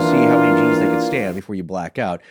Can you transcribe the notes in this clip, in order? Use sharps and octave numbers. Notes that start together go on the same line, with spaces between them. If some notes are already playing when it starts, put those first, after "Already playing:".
Already playing: E3 A#3 D4 F4